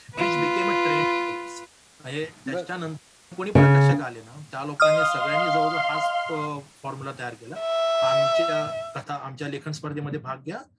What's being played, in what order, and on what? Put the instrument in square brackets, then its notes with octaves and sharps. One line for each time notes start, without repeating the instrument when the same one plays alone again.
[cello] F4 B4
[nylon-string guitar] C#3
[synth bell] D#5 D#6 F6 [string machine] F5 C6
[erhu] E5